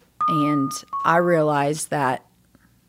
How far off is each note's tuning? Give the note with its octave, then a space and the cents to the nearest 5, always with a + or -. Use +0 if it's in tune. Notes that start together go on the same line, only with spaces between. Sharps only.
D#6 -30
C#6 -5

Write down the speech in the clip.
And I realized that